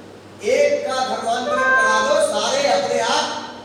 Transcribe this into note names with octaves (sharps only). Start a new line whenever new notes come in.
D5
D#6
C5